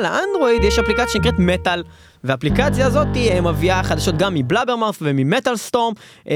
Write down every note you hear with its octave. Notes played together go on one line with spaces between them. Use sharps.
A#4
C#2
E2
G1 G2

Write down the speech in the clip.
לאנדרואיד יש אפליקציה שנקראת מטאל, והאפליקציה הזאת אה, מביאה חדשות גם מ Blabbermouth ומ Metal Storm,